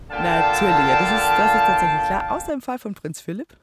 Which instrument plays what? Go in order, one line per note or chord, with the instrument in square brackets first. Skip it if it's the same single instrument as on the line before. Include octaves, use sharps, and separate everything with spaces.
[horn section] A#2 D3 F5 G5 A5